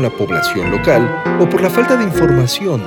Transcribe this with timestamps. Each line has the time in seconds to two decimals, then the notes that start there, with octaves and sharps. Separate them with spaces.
0.31 F5
0.63 G1 A#3 B4 C7 E7
0.93 D#3 E3 C5 G5
1.25 F3 B3 G4 G#4 F5
1.73 F4
2.14 B1 C#4 F4